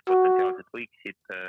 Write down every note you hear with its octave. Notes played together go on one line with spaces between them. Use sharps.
F#4